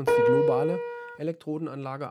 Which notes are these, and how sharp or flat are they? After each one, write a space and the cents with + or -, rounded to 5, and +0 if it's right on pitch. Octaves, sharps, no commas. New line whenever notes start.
A#4 +40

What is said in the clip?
uns die globale Elektrodenanlage